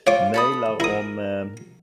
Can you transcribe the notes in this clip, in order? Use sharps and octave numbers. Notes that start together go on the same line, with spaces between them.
F4 C#5 D6
A4 B5 D#6
E4 A#4 D#6